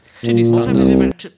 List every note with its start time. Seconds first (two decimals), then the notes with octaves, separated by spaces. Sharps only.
0.23 A#2
0.66 C2